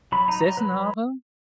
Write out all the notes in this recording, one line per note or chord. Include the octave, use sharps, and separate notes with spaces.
F#3 B5
D#4 A#5
F#3 A#5
F#3 B4
F#3